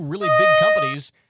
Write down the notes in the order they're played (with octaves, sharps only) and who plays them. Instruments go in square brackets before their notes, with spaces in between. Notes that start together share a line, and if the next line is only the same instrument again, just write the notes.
[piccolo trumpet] D#5